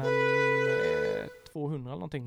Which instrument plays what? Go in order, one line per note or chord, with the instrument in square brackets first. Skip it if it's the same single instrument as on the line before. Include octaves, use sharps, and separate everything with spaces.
[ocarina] A4 [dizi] B4